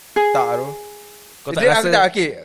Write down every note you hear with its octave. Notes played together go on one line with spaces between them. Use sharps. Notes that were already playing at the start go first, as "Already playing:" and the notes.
G#4